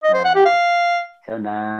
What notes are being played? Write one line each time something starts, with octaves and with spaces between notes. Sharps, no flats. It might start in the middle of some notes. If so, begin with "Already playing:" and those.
D#5
C5
F#5
G4
F5